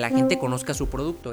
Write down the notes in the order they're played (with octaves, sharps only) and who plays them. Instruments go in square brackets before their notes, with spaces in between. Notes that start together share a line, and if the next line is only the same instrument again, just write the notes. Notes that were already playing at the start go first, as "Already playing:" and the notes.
[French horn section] C4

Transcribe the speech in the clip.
la gente conozca su producto.